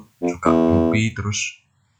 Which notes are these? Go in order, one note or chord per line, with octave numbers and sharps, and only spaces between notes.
F2
E2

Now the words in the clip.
suka ngopi terus